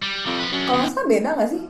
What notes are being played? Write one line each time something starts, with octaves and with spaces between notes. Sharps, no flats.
G3
F2 G3 C4
F3 B4
F#2 C#4 D4
D#2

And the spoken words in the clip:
Kalau nggak salah beda nggak sih?